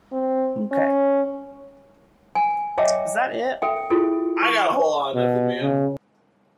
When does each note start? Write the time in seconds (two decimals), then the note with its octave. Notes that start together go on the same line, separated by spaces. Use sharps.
0.12 C4
0.72 C#4
2.35 G#5
2.78 C#5 D#5 E5 G5 A5 D6
3.62 A4 E5 G5
3.90 E4 F4 G#4 A4
4.42 C#6
5.15 B2
5.62 C#3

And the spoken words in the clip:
Okay. Is that it? I got a whole lot of nothing, man.